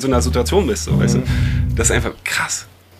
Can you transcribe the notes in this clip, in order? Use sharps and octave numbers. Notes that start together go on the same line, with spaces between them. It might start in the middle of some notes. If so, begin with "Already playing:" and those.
D#2
D1 C#3 G3
F#1 C2 F2 B2